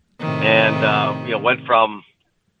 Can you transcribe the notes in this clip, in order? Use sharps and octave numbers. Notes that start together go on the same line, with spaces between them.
A2 C3 D#3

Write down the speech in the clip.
and uh, you know went from